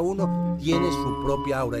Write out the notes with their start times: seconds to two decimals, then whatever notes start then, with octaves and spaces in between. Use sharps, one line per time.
0.17 F3
0.72 C#3 B5